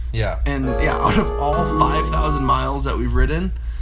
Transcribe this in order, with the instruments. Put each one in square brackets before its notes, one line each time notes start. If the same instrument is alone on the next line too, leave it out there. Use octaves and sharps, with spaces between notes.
[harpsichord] A#2 C#5 [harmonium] G#4 A4 D5
[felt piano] D3 G3 [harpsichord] B4 [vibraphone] C#6
[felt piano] A#2 D#3
[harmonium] G4 F#5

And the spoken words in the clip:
Yeah. And yeah, out of all 5,000 miles that we've ridden,